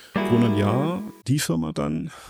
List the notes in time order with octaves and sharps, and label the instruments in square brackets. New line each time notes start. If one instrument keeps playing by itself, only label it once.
[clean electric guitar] G3 A#3 E4 F#4 G#4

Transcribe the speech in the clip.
Gruner Jahr die Firma dann